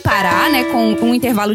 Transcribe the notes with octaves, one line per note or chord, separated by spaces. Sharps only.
D5 B5
E4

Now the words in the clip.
parar, né? Com um intervalo